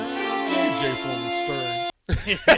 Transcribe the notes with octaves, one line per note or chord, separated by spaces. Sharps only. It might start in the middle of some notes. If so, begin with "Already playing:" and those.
Already playing: C#4 F4 A4
G4 G5
E4 E5
F4 F5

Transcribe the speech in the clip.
Uh, Look at Jay Foreman Stern.